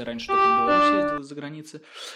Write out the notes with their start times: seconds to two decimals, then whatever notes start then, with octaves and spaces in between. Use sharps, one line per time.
0.29 G4
0.68 D4